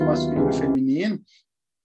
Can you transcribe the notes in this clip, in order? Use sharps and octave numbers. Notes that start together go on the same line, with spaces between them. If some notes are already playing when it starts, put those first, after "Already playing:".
Already playing: D#2 D#3 F#3 B3 E4 F4
C#2 C3 E3 G#3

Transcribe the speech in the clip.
o masculino e o feminino,